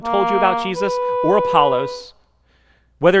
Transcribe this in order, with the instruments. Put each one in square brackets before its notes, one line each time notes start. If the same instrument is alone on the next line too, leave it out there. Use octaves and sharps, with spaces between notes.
[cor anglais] A#3
B4